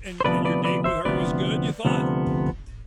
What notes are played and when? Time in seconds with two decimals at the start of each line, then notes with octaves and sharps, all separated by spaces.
0.21 C5
0.24 D2 C3 F3 B3 B4 D5
0.45 B4 D5
0.64 B4 D5
0.84 C5 E5
1.05 D2 C3 F3 B3 B4 D5
1.85 D2 C3 F3 B3